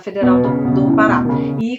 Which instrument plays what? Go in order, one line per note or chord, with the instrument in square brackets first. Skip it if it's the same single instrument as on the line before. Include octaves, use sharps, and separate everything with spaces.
[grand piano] B2 [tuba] B3
[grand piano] C#3
[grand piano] B2 [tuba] C#4
[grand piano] A2
B2
D#3
C#3